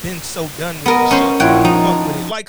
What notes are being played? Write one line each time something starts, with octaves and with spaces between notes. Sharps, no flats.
B3 A#4 D#5
C#4 C5
A#1 E4 F4 C#5 F#5 G5
F3 D#4